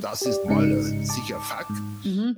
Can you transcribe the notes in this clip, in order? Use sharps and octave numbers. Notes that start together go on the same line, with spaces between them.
G4 D5
A1 G#2 C#3 D#4 C#7
A5 D6
G#2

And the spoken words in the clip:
Das ist mal äh, sicher Fakt. Mhm.